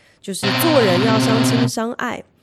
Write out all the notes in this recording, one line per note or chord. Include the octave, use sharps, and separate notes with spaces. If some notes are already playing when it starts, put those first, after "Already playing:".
B2 C4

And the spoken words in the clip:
就是做人要相亲相爱，